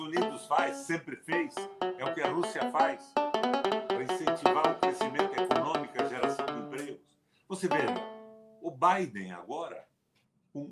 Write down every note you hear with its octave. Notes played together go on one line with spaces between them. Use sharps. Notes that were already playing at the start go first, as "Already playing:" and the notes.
B3
A3
C#4
D4
G3
F#3
E3
F#3
A3
B3
C#4
D4
A3
B3
C#4
G3
A3
G3
F#3
E3
F#3
E3
F#3
A3
G3
F#3
D3
E3
D3
C#3
C#3
C#3
D3
D4
C#4
B3
A3